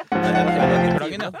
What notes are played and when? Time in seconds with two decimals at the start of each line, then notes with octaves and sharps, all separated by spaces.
0.12 G#2 F3 F#5
0.24 F#5
0.35 F#5
0.48 F5
0.59 D2 C3 F3 G5
0.76 G5